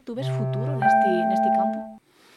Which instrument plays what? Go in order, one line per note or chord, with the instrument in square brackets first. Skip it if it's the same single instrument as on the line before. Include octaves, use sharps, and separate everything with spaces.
[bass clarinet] C3
[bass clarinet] A3 [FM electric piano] G5